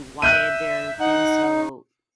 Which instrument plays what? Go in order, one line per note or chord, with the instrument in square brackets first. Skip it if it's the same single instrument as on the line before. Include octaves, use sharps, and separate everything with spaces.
[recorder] E5 [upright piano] F#6 G6 D#7
[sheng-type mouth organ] D#4 [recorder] F#5